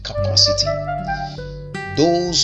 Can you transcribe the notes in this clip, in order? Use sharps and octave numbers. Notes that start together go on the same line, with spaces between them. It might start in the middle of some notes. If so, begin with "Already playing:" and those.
D5
C#5
D5
E5
F5
G5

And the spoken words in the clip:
capacity. Those